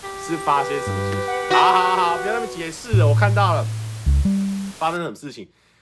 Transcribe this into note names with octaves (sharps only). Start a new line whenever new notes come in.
G4
B4
G2
F#5
F#4
A2
C#2
G3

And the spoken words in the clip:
是发生什么事情？好好好，不要那么解释了。我看到了，发生什么事情？